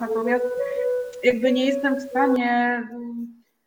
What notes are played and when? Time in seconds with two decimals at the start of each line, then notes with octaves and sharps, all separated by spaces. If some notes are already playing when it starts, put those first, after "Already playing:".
0.08 A4
0.25 B4
0.42 B4
0.59 C#5
0.77 B4
1.45 C#5
2.12 B4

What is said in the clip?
Natomiast jakby nie jestem w stanie, mm,